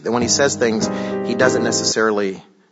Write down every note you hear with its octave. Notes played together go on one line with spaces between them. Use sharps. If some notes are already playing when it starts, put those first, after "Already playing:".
G2 D#3 G#3
B2 G3 C4 D#4 G#4
G4
G#2 E3 A3 C4 D#4 G4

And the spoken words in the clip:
That when he says things, he doesn't necessarily